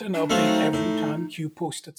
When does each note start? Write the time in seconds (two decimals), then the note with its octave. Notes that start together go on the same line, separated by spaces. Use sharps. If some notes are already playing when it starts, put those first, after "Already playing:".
0.15 D4
0.30 F#3 A3 C4 F4
0.44 D#4
0.73 A2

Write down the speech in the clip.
an update every time Q posted